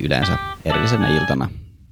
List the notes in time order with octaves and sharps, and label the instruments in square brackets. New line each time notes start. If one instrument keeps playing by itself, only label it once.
[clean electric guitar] G4
[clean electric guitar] A4 D5 F#5 [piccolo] E5
[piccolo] G#5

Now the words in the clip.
yleensä edellisenä iltana